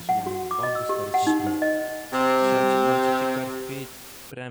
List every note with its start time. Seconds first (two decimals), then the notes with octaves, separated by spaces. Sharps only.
0.09 F#5
0.26 F#4
0.51 D6
0.63 D#5
0.75 E6
0.89 G4
1.14 F#5
1.27 D#4
1.46 C5
1.62 D#5
2.13 C3 C4